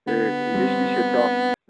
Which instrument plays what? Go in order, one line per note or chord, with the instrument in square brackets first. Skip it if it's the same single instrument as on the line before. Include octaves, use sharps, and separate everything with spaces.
[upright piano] D3 [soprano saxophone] B3
[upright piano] G3 C4